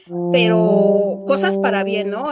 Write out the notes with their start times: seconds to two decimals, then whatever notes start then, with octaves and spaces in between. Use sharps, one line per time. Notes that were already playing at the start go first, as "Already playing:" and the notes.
0.09 F3
0.67 G3
1.24 G3